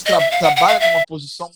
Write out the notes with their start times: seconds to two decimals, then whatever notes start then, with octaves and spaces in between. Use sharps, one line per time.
0.06 D#5
0.19 E5
0.32 F5
0.43 F#5
0.56 F#5
0.68 F5
0.80 E5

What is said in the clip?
tra trabalha numa posição